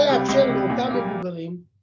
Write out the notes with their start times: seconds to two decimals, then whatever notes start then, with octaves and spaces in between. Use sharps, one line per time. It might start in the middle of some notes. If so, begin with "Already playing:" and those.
Already playing: C#2
0.09 C3 G3
0.29 C#2
0.49 C3
0.55 G3
0.70 A#2
0.90 G3 A#3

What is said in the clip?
לאפשר לאותם מבוגרים